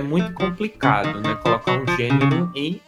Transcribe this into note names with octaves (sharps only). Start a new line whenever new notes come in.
A3
F3
C#3
D#3
D#3
F3
F#3
F3
C#3
C#3
C3